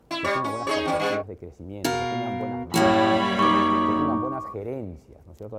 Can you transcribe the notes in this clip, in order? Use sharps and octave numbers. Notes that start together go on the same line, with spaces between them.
E4
G3 C#5
C#4
D#4 G#4 C#5
E2 C#4
G2
B2 A#4 F5
F#2 A2 G3 A#3 F#4 C#5 B5
D#4 C#6 D6